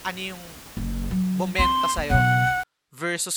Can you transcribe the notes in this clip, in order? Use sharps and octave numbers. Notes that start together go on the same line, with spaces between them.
F#1
F#3
C4 D4 C6
B3
B1 C#3 F#5